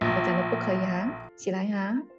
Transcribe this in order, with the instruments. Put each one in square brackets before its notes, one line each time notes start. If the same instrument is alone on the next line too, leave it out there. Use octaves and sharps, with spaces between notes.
[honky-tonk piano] A#1